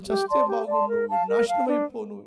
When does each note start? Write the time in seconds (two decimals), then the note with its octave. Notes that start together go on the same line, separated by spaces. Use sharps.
0.08 G4
0.28 D5 A5 C6
0.49 G4
0.68 D5 A5 C6
0.88 A#4
1.08 F5 A5
1.28 A#4
1.48 F5 A5
1.67 D4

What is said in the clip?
చస్తే బాగుండు వీడు నాశనం అయిపోను